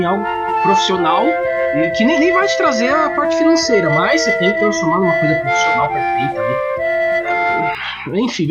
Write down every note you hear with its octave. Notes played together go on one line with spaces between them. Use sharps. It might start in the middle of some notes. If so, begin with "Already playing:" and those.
Already playing: F4
A4
A#5
A#5
F4 A5
C5 G5
F5
F4 E5
C5
C5
F4
E4 E5
A#4
A#4
E4
F4 E5
A4 F5
F4 G5
C5 D5
F4 E5
A4 F5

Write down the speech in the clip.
em algo profissional e que nem, nem vai te trazer a parte financeira, mas você tem que transformar numa coisa profissional perfeita ali. É, enfim,